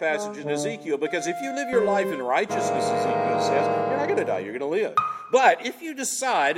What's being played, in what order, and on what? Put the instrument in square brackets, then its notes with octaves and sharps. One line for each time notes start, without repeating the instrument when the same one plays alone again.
[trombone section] G#3
D3
[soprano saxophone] F5
[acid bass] G3 [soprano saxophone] C5
[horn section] A2 D#3 E3 G3 G#3 A#3
[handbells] D#6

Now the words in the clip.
passage in Ezekiel, because if you live your life in righteousness, Ezekiel says, you're not going to die, you're going to live. But if you decide